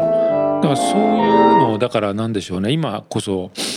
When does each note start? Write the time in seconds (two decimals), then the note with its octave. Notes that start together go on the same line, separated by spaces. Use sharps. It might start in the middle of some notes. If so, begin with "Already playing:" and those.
Already playing: E2 E3 A3 C4 E5
0.26 G2 D3 G3 D4
0.71 A#1 A#2 A3 C4 F5
1.17 E2 C3 G3 A#5